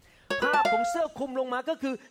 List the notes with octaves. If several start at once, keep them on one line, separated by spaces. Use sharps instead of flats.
C#5
B4
A5
F5